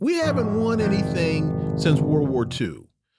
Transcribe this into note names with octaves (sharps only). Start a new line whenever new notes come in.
F1 F#2 A2
G#1 F2 C3 G5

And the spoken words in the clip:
We haven't won anything since World War II.